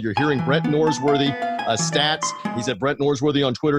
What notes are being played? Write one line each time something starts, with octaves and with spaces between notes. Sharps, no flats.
G#5
E3
B3
A5
F5
B3
F5
G#5
E3
D5
C6
G#3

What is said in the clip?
You're hearing Brett Norsworthy uh, stats. He's at Brett Norsworthy on Twitter.